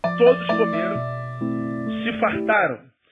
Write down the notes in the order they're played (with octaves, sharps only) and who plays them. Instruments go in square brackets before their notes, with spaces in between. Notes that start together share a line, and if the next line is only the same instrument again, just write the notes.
[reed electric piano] F3 [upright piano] D5
[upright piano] D5
[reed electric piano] A3 E4 [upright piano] D5
[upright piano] E5
[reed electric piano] B2
A3 C4 E4
A3
E4 G4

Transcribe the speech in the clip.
Todos comeram, se fartaram.